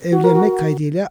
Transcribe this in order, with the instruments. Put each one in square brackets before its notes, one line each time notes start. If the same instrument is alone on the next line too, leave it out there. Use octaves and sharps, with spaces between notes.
[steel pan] F#4
A#4
F#4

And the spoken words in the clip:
evlenmek kaydıyla